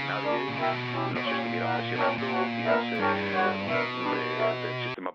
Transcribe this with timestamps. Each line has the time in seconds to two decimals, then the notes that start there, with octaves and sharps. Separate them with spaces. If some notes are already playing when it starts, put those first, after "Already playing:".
Already playing: C#3
0.23 D4 A#4 D5
0.48 A#2
0.57 B2 E4 A#4 E5 G5
0.92 C#4 E4 G4
1.15 B2
1.26 A#2 C#4 G4 C#5
1.61 A#3 E4 A#4 D5 F#5
1.95 B2 D4 A#4 C#5 G5
2.07 A#2
2.18 A#2
2.30 F#4 C#5 F#5
2.64 B3 D4 A#4 E5
2.98 G2 D4 A#4 C#5 G5
3.33 G3 B3 F#4 C#5 F#5
3.67 B2 B3 D4 A#4 E5
4.02 G3 B3 D4
4.36 F#4 A#4 C#5 E5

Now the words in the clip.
nadie los estuviera presionando, tirase mm, del sistema